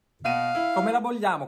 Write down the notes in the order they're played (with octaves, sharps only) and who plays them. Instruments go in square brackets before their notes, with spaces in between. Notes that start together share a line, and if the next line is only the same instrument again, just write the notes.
[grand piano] B2 F#5 D#7 [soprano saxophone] F5
[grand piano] E4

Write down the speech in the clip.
Come la vogliamo